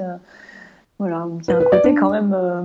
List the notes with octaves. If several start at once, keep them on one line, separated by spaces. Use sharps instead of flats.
B4
B4
D5
D4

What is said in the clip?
Euh, voilà. Donc, il y a un côté quand même